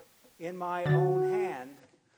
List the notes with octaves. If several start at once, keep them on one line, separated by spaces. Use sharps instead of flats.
D3 F#4 A6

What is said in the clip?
in my own hand.